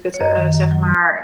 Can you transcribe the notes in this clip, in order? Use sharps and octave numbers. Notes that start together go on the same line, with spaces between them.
C#5
F#2 D#5
D#3
F#2
F#3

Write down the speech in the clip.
het uh, zeg maar.